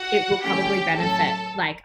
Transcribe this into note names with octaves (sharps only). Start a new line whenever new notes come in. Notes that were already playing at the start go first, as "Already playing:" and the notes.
Already playing: F#4 F#5
D3 A3 C#4 E4 G4 G5
A2 F#3 C#4 A4 A5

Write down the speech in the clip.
it will probably benefit like